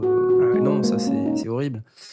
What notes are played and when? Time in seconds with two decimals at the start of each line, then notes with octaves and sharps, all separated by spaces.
0.03 F#4
0.30 F#4
0.54 G#3
0.67 C5
0.83 A#3
1.07 C#4
1.26 D#4